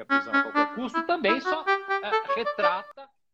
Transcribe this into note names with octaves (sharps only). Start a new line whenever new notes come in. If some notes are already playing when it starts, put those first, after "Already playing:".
C#4
C#4
D4
E4
E4
F#4
G4
G4
A4
C#5
D5
D5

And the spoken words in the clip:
a prisão a qualquer custo, também só é, retrata